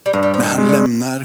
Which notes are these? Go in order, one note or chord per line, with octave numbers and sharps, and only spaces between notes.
G3
G2 F3
G3
F3
D#3
G#3
D3